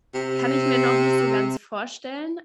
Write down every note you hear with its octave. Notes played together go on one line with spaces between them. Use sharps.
C3